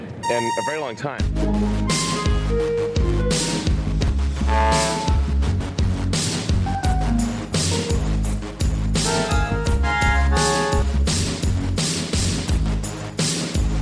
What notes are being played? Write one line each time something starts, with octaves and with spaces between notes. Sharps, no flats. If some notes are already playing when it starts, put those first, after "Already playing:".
A#5
D#4
C6
G#4
A#4
F4
B4
D#4
A2 A4
A2
G5
F#5
A#2
F#2
A#4
A1
A4 A#4 E5 G5
F5 G#5 D#6 E6
A#4
F5 G#5 A#5 C6
G#4 C#5 F#5 A5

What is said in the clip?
in a very long time.